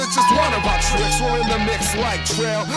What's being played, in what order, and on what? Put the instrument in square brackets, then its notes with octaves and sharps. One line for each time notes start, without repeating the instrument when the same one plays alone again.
[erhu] G#5 [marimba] B5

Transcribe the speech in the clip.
It's just one of our tricks. We're in the mix like trail.